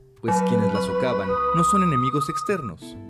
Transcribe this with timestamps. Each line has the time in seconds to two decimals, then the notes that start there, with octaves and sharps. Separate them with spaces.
0.28 F#3 B4 E5 F6
0.75 C#6
1.29 D#6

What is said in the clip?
pues quienes la socavan no son enemigos externos,